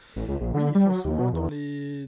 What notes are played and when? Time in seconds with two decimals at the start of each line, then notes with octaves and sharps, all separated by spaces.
0.16 A1
0.28 C#2
0.41 A#1
0.54 D3
0.75 G3
0.89 F#3
1.04 D#2
1.19 B2
1.33 E2